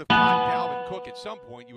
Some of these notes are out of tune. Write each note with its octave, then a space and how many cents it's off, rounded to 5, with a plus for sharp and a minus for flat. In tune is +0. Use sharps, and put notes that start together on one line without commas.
B3 +0 G#5 +45